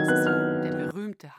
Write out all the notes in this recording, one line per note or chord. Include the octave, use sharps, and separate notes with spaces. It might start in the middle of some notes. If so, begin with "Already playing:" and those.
Already playing: D#3 F#3 D#5 G#6
B3 F#6
F6